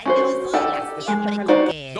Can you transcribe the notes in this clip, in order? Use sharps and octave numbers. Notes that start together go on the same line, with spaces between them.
C#4 F#4 C5
G4 A4 D5 F#5 G#5
G#3
D#4 F#4 C5 D5 G5